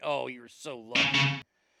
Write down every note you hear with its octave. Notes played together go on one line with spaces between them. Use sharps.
C#3
C#3